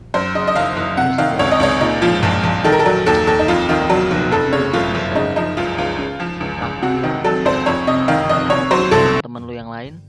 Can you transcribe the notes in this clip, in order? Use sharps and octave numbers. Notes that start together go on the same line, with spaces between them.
F#2 C5
C#3 D#5
D#5
F#1 F5
F#1
C3 F#5
D#3 F5
C#2 C#5
D#5
C#2 C#5
A#2 D#4
F3 F4
A#1
A#1
D#3 A4
A#4
A4
F#3
D#2 A4
D#2 A4
D#4
F2 F4
D#3 F4
F#3
F1
F2 A4
C#3 C#5
F#1 F4
F#1
C#3 D#4
F3 D#4
C#2 F4
C#2 F4
C#3
F3
C#2
C#2
C3 F#4
D#3
F#3 A4
C#2 C5
F2 C#5
C3 D#5
D#3 F5
F1 D#5
C3 C#5
F#3 C5
C2 A4